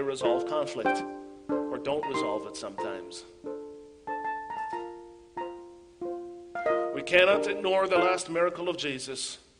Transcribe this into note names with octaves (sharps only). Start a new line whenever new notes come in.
F4 A4 C5
D4 G4 C5 G5
D4 A4 C5
A#5
D#4 G4 A#4 C6
F4 A4 C5 A#5
D4 A4 C5
D4 A4 C5 A5
A5
A#5
A5
F4 A#4 A#5
F4 C5 A#5
F4 C5
F5
F4 A#4 D#5
D4 G4 A#4
F4 A4 C5 F5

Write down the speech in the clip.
resolve conflict, or don't resolve it sometimes. We cannot ignore the last miracle of Jesus.